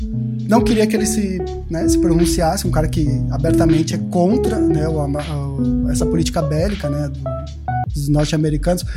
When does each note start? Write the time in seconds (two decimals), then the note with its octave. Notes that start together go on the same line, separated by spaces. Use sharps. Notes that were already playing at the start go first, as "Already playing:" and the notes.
Already playing: A3
0.13 B2
0.55 A3 G#4
0.98 C#2 F#4
1.39 C#2 F#4
1.81 C#2 E4
2.23 C#2
2.64 B2
3.06 B2
3.48 G#2 E4
3.91 G#2
4.32 C#2 G#4
4.45 F#4
4.57 E4
4.70 C#2 F#4
5.17 D2
5.58 B3
6.00 D2 A4
6.41 D2 C#5
6.84 D2 D5
7.26 D2 E5
7.68 B2 F#5